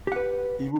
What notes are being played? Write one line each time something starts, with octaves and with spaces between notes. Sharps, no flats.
G4 B4 F#5